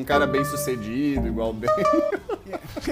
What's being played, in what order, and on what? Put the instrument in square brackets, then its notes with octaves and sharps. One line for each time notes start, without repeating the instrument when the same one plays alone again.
[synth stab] D#2 D3 G3 D5
D5
A#1 A#2 G3
D#5
D5